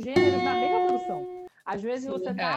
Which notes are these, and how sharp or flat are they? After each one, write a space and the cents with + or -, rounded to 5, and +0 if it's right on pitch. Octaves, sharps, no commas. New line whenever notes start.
F#4 -35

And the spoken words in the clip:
gêneros na mesma produção. Às vezes Sim, você tá é.